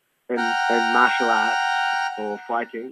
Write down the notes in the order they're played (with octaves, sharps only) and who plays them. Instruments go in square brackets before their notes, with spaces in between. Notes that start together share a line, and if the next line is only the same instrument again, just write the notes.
[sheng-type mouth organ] F#5 G5 A#5 F6